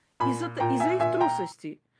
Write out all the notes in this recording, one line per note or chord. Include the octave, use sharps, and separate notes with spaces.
A#2 G#5 B5
A#2 G5 A#5
E5 G#5
A#2 E5 G#5
G5 A#5